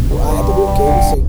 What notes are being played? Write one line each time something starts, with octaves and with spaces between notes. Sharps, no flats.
G2
G2
G3
G3
D3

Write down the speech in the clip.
a Apple bloqueie, não sei.